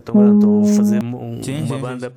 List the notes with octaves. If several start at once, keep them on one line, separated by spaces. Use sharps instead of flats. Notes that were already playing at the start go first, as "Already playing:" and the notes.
G#3